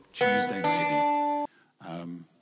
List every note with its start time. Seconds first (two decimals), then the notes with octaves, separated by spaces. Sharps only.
0.21 B3
0.64 D4